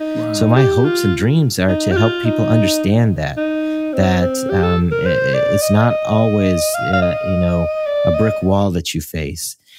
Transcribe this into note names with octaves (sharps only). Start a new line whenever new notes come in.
D#4
G4
F4
D#4
G4
F4
D#4
D#4
C4
C4
G4
A4
A#4
C5
D5
D#5
D#5
F5
F5
D#5
D5
D#5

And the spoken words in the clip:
Wow. So my hopes and dreams are to help people understand that that um, it's not always uh, you know a brick wall that you face,